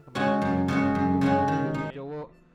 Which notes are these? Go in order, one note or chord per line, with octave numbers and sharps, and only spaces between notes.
C#3 G#3 C#4 F#4
F#2
C#3 G#3 C#4 F#4
F#2
C#3 G#3 C#4 F#4
D#3
D#4